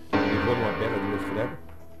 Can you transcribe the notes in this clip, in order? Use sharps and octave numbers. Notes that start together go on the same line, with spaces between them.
F#1 C#2 G2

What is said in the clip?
levou numa bela de uma esfrega.